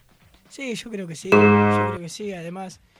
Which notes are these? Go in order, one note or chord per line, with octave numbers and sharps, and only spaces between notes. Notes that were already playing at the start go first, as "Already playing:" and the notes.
G#2 G#4